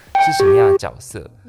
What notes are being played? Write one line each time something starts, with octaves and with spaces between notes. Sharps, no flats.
G5
G4